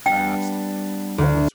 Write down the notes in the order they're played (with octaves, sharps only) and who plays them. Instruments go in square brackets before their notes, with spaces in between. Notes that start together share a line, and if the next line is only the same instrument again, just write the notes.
[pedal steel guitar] G3 B3 D4 [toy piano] G5
[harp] D2